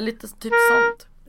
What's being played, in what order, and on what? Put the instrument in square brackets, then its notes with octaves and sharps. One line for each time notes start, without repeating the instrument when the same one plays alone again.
[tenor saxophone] A#4